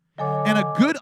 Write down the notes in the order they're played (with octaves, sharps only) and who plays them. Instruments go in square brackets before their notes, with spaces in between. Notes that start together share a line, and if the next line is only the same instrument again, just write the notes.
[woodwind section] D3 [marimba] F#3 A4 C#5 [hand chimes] D#5 G#5 D6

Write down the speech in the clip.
and a good